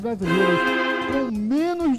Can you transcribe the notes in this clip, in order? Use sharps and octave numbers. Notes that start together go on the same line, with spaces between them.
C4 E4 F4 G#4 C5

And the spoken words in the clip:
brasileiras com menos